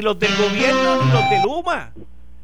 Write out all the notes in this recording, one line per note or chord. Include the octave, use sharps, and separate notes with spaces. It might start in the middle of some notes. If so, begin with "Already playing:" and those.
G3
C4
C3
G5